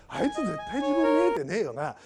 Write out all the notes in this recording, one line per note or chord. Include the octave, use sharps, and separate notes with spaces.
G#5
D#5
G#5
C#5
A#4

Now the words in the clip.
あいつ絶対自分見えてねえよな。